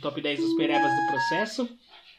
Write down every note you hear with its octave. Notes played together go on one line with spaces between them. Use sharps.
E4
G#5
A#5 G#6